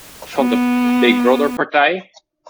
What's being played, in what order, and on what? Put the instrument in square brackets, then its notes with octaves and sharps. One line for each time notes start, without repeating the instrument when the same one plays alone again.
[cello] B3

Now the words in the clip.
van de Big Brother partij